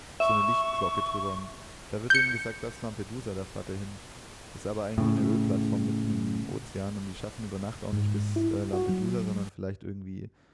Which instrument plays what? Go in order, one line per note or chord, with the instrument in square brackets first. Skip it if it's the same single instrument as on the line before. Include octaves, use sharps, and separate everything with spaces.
[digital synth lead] E5 [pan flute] C#6
[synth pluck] G6 C#7
[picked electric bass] A2 C#3
[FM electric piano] G#2
E4
F#4
F#3